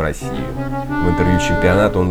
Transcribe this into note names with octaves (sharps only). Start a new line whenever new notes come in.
C3 B3
C4
C3 C#4
C#4
C3 D4
C3
G#3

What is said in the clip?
Россию. В интервью чемпионата он